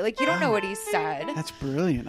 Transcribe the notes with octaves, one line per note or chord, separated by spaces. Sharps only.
C5
A4
G#4
E4